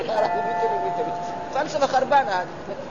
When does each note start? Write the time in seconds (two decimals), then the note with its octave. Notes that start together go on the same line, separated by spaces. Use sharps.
0.16 F5 A5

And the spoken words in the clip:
اذا أراد يميتني يميتني. فلسفه خربانه هذه.